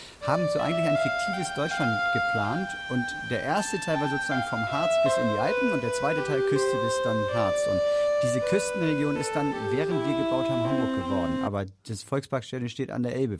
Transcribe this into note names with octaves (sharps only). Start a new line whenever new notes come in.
D5
E5
F5
G5
F5
G5
A5
G5
F5
E5
C5
B4
B4
G4
C5
D5
B4
A4
G4
E4
C4
C4